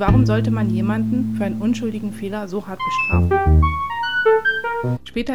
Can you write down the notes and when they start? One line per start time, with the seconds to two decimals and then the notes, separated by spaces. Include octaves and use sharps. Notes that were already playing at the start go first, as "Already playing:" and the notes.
0.08 A2 A3
2.79 C6
2.98 E7
3.12 F2
3.31 G4
3.46 D#2
3.62 C#6
3.90 A#5
4.03 F#6
4.25 A4
4.45 G6
4.64 A#4
4.83 B2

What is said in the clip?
warum sollte man jemanden für einen unschuldigen Fehler so hart bestrafen? Später